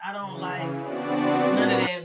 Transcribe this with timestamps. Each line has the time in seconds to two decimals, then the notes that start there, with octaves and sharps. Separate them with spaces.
0.21 C#3 E3
0.81 B3 C4 D4 F#4 D5
1.43 A#2 F#4 A#4 B4 A#6